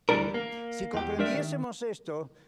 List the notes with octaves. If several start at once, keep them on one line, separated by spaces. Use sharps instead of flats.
D2 E3 G3 D4 A#4
A#3
E2 G4
G#3 D4 G4 A#4 D5 E5
D#3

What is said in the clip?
Si comprendiésemos esto,